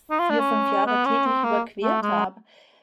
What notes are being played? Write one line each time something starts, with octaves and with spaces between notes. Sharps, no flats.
D#4
F4
D4
C#4
B3
C#4
C4
A#3
A3
G#3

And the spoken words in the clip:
vier, fünf Jahre täglich überquert habe,